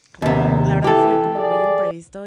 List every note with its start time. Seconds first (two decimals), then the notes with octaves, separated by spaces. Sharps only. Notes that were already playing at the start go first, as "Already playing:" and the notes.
0.22 A#1 D#2 C3 B3
0.84 E3 G4 A4
1.37 G#4 D5